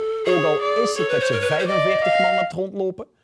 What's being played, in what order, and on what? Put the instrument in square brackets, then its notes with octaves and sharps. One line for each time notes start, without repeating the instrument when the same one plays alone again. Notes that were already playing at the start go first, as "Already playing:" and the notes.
Already playing: [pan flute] A4
[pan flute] G#4 [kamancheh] C#5
[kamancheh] D5
[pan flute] A4 [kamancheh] C#5
[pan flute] B4
C5
A#4
B4
A#4
C5
[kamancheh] D5 [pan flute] D#5
[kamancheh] F5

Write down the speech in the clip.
Ook al is het dat je 45 man hebt rondlopen,